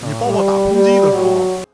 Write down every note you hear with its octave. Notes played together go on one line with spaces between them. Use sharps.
G3
G3
F#3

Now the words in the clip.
你包括打空击的时候，